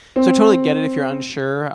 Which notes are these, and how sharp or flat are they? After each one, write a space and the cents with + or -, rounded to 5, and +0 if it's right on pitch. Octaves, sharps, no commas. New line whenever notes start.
C4 +5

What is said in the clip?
So I totally get it if you're unsure.